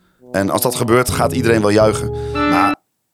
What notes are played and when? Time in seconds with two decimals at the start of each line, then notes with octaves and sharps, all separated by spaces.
0.22 B2
1.08 F#2 D#3 C4 G#4
1.81 D2 A#2
2.35 D4 E6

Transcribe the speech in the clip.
En als dat gebeurt, gaat iedereen wel juichen. Maar